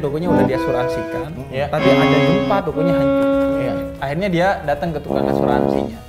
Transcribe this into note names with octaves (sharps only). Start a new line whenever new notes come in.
G#2 B2 G3 B3 D4
E4 B4
C#3 C4 C#5
C#4
C#2